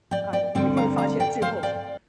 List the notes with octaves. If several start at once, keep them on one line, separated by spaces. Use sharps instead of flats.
D5 G5
D5 G5
D2 D3 G3 C4 D5 G5
F5 A#5
F5 A#5
D5 G5
C5 F5
D5 G5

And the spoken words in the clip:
啊，你会发现最后